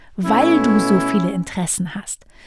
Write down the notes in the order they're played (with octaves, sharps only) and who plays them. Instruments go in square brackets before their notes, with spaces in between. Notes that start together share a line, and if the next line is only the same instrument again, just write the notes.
[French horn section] B2 A3 [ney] C#4 [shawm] E4